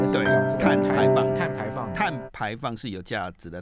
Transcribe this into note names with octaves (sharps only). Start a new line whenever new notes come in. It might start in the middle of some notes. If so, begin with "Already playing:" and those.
Already playing: C3 G3 D4
C3 G6
G3 D4
C3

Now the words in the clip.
而是讲这个碳排放，碳排放，碳排放是有价值的。